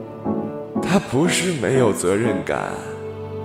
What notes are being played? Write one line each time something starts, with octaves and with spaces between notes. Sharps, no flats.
G#2 E3 A3 C#4 F#4
G#2 E3 A3 C#4 F#4
F#3 B3 E4
F#3 B3 E4
G#3 C#4 E4